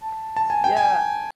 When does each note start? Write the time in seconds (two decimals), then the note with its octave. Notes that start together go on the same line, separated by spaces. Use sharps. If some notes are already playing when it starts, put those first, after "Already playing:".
Already playing: A5
0.37 A5
0.50 G#5
0.64 G5
0.77 G#5